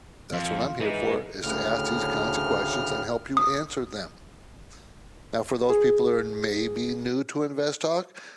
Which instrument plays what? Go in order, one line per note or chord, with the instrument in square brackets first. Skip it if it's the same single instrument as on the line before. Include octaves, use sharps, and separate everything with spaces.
[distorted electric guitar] F2 [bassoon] F4
[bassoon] E3 [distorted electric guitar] G#3 D#4
[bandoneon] D2 A2 C#3 F6
[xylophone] D#6
[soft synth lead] G#4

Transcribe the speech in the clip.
that's what I'm here for: is to ask these kinds of questions and help you answer them. Now, for those people that are maybe new to Invest Talk,